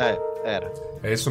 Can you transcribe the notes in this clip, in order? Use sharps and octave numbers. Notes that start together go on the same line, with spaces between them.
A4 A#4 D#5 A#5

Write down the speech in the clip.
É, era. É isso